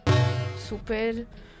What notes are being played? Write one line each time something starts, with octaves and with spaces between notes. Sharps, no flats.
G2 B2